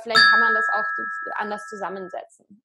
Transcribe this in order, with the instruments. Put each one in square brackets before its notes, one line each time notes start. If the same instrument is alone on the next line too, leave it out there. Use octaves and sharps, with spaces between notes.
[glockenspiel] E6 G#6 A6